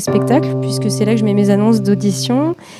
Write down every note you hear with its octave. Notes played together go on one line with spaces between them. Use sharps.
C3 D5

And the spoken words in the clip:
spectacles, puisque c'est là que je mets mes annonces d'audition,